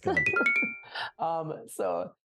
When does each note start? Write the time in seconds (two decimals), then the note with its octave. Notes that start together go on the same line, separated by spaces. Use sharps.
0.17 B6
0.26 D#7
0.36 F6
0.46 C#7
0.56 D7